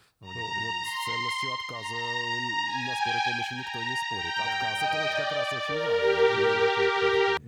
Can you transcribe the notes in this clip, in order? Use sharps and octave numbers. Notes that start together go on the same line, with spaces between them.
A#5
C6
A#5
G#5
G5
A#5
G5
G5
D#5
D5
A#4
G4